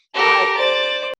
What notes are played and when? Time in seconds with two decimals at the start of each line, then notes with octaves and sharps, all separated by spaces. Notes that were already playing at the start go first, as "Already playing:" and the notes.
0.15 G4 A4 A#4
0.57 C5 D5 A6